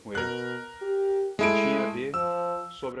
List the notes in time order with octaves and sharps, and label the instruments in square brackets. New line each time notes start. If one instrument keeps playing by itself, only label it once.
[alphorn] B2 [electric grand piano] A#4 F#6
[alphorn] G4
[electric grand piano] G#3 E4 D7 [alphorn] A3
[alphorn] F3 [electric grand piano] E6